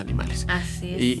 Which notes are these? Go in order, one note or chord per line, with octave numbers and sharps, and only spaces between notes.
B1 E2